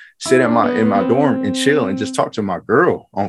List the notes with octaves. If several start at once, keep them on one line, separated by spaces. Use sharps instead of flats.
E4
D4
B3
B3
B3
C4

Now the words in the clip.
sit at my in my dorm and chill and just talk to my girl on